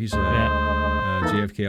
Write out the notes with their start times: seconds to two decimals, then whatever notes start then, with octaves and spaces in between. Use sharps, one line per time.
0.12 D2 G#3 C5
1.22 E3 A#3 D#4 A4